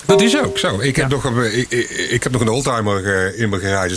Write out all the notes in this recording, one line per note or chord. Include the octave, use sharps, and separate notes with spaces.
G4 D#5 F#5 A#5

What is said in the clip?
Dat is ook zo. Ik heb, nog, een, ik, ik, ik heb nog een oldtimer eh, in mijn garage